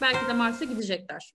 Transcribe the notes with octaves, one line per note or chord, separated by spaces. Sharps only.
A#4 C5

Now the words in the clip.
Belki de Mars'a gidecekler.